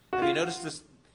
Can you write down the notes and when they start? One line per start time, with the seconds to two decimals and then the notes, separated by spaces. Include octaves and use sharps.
0.13 F#4
0.22 F4